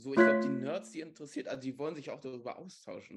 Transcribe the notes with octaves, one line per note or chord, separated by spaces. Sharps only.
A3 F4 C#5 F#6 G#6 B6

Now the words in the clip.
so, ich glaube, die Nerds, die interessiert, also die wollen sich auch darüber austauschen.